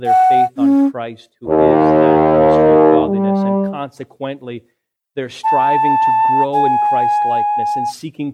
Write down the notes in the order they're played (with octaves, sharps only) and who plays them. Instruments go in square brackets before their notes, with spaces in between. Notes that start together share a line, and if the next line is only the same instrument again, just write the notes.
[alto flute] F#5
C#4
[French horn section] D#2
G3
[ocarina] A5
G#5